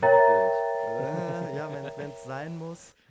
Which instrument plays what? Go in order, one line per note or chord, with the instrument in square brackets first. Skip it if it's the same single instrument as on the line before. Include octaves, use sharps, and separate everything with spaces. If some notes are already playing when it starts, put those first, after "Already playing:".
[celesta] A#4 C#5 E5 G5 A#5 A6